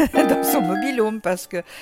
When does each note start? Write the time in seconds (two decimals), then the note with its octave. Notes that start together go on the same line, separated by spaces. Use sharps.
0.14 C#4 F4 A#4 D#5 G5 G#5
0.48 D#4 F5 F#5
0.75 G#6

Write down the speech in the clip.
dans son mobilhome parce que